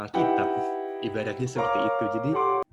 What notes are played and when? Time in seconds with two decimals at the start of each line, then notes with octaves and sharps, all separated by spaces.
0.14 D#4 E4 G4 B4 F#5 G5
1.56 A#4 C#5 F5 A#5 D6
2.32 G4 A4 C#5 F#5 C6 D6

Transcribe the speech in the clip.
Alkitab. Ibaratnya seperti itu. Jadi